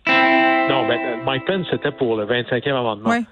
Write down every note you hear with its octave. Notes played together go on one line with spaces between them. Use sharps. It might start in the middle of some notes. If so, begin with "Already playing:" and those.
C4 E4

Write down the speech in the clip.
Non, ben, euh, Mike Pence, c'était pour le 25e amendement.